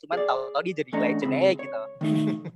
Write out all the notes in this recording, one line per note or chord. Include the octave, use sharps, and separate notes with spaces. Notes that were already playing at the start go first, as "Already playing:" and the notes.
G#4 D5
E2 A3 C#4 D4 D#5 A#5
C#2 C4 G#4 B5
C#5
D#3 A3 D#4